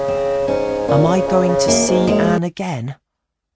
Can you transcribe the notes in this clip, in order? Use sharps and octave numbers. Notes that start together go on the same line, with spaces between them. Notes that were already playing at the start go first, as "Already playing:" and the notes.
Already playing: C#3
C4
G#2 C#4
A#2 C#4
C#3
C#3
C#3
F#2 A#3
G#2
F#2 G#3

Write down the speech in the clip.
Am I going to see Anne again?